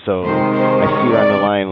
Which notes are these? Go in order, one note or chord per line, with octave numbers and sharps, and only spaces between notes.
C3 D#3 G#3 C5
C5
C#5
D5